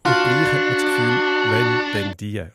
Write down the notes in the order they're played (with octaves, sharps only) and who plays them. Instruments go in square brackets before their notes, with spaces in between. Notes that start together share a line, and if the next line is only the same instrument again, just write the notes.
[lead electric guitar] D4 [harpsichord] F4 [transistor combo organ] F#4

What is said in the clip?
Und gleich hat man das Gefühl, wenn, dann die.